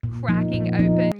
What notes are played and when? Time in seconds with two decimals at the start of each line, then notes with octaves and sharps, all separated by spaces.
0.03 A#2
0.28 F3 A#3 D#4
0.54 A#2
0.79 F3 A#3 D#4